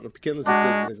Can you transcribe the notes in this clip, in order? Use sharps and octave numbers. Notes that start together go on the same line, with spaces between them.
G#3 D4 F#4